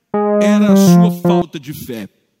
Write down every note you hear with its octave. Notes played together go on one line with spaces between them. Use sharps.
G#3
G3
F3
F3